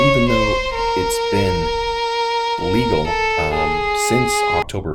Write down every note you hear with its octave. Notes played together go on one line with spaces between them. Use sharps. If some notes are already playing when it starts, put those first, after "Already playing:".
Already playing: C#5
C5
A#4
A#4
A4
G#4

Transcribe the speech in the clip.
even though it's been legal um, since October